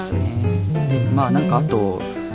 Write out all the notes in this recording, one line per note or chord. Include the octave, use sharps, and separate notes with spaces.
F#2
G2
D#3
D3
C3
A#2
A2
F#3
F#3
D#3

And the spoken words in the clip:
そうですね。でまあなんかあと